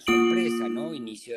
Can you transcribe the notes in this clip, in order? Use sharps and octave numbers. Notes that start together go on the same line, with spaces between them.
A#3 F4 D#6 D7 F#7